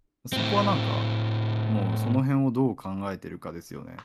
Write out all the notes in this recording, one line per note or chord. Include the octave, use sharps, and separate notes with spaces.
A2 C4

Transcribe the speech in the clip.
そこはなんか、もうその辺をどう考えてるかですよね。